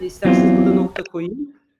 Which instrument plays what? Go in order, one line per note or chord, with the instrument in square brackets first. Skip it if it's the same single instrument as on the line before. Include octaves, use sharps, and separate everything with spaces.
[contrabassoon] E2 [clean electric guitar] F#3 C4 F4